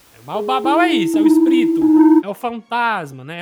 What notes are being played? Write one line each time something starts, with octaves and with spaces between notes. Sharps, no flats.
G#4
E4
D#4
E4
D#4
E4